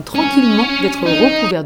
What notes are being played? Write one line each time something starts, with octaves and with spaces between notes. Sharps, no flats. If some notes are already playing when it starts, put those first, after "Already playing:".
C#4
D#4